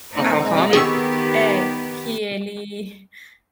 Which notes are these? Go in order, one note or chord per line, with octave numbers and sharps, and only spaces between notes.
A#3 C4 D#4
D#3 B3 G4 G#4 C#6 E6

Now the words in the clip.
Agora- é que ele.